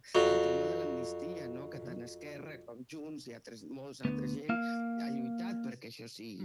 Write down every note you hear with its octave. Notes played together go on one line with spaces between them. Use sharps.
F2 F#3
D2 B3
A#3 F5